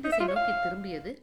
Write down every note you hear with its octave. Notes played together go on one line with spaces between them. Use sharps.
D#4
E5
F4
C#5
F5